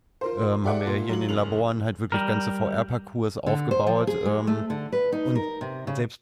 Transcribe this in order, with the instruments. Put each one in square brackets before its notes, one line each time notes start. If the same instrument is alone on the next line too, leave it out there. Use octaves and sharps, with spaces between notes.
[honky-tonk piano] F4 A#4 C5
G4 A4 D5 E5 F#5 D6
A#2 F4
F#3 F4 F#7
F#1 C#3 F7 F#7
[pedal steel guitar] G3 A#4
[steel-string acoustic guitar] D3
C5
F3
G#4
G#3
A3
D3
B4
D#4
A#4
C3
C#3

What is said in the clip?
ähm, haben wir ja hier in den Laboren halt wirklich ganze VR-Parcours aufgebaut. Ähm, und selbst